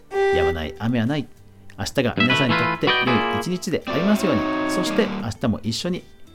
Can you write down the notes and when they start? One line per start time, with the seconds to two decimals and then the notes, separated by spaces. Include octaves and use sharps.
0.13 G4
2.18 G2 E5
2.30 D2 B2 A3 B4
2.49 E3 A3 E4 F4 B4
2.87 F#4 B4 D5 D#5 F#5 G5
3.07 A#3 E4 F4 G#4 D5
3.88 F3 A3 C4 F#4 D5 E5
4.20 D#4 C#5
4.86 G3 A#3